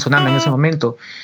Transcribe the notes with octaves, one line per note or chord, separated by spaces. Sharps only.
F#4
E4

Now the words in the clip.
sonando en ese momento